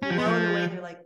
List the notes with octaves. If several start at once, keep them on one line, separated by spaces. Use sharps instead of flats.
C#4
F3
B3
F3